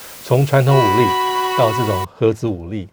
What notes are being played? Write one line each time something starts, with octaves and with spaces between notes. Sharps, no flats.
F#4 B5